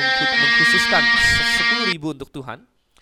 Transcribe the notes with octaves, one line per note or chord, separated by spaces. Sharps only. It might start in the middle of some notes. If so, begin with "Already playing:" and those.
Already playing: C4
A#3
A#3
A#3